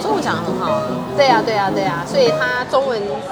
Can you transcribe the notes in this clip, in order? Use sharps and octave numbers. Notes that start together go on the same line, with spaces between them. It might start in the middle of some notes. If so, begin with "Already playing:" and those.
A#3 D4
A2
F#3 B3
A2 D#5
F#3 B3
C3
D#3 G#3 C4 E4
C3
D#3 G#3 C4 E4
D3
F3 A3
D3 D#5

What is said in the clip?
中文讲的很好啊。对啊、对啊、对啊、所以他中文